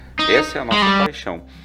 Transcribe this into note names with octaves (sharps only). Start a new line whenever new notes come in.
D#4
G#3
G3